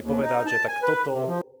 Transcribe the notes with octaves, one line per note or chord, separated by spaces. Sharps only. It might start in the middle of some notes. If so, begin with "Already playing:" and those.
D#2
D#4
A5
G#5
B4
C3
F3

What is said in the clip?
povedať, že tak toto